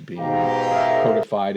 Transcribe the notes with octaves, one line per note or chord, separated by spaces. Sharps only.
G#2 B2 G4 F5 G5 A#5
G#4 A#4 E5